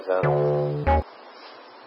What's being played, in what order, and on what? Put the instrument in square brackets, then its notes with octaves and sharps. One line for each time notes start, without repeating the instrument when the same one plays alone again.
[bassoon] D2 [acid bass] D3
[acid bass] D#2 [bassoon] C#4